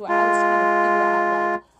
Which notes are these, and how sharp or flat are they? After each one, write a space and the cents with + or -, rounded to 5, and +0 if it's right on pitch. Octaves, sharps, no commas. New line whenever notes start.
G#3 +0 F4 +0